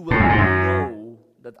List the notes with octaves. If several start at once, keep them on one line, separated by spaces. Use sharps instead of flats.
A2
E2
G#2
F#2